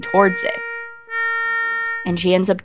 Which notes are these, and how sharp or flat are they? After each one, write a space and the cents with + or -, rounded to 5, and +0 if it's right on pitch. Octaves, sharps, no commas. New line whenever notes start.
A#4 +0
A#4 -30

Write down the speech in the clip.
towards it? and she ends up